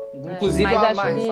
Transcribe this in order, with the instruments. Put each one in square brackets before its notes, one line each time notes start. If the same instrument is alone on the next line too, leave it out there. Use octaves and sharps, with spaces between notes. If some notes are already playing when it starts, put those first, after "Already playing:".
Already playing: [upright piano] A4 C#5
[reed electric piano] D2 D3 F#3 C#4 E4
[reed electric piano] C#3 G#3 C#4 [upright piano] B4